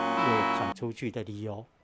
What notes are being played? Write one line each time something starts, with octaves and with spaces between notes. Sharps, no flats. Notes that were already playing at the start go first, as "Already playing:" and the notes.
Already playing: A#2 F#3 C#4
E4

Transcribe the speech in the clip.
有想出去的理由。